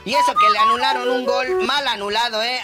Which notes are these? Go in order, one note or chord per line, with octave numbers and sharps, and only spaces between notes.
B5
D#6
C#6
A5
B4
C#5
F#4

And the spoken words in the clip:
Y eso que le anularon un gol mal anulado, ¿eh?